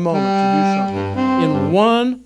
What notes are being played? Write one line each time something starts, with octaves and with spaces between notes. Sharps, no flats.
G3
G2
C4
G2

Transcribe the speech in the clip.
moment to do something. In one